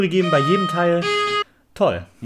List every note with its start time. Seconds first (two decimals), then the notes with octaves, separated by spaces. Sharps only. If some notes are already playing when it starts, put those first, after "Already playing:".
0.21 D#5
1.01 G#4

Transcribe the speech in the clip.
gegeben bei jedem Teil. Toll.